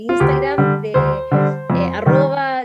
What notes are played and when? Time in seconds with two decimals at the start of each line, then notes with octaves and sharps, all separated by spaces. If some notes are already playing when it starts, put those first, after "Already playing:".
0.09 F4
0.20 D2 G4
0.58 D3 G3
0.94 D2 C5
1.31 D3 G3
1.70 F2
2.06 D#3 G3